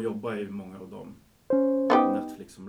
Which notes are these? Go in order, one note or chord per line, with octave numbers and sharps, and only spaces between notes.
C#4 C5
B3 D#4 G4